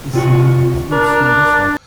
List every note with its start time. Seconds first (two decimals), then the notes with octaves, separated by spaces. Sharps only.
0.13 C3 F4 F#4
0.92 D4 A#4